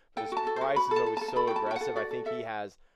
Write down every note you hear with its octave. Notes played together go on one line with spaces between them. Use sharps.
A4 G5
F#4 A5
A4
F#4 C5
F#4 B5
A4
A5
A4
A5
A4
A5
A4 B5
F#4 G5
A5
F#4 G5
A4 F#5
F#4 D5
A4
A4 E5